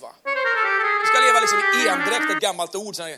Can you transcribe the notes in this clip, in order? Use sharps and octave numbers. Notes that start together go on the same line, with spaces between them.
C#5
C5
A#4
A4
G4
A4
G#4
G#4
A4
G#4
G4
D#4
C#4
D4
D4
D#4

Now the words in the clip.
Va? Vi ska leva liksom i endräkt, ett gammalt ord,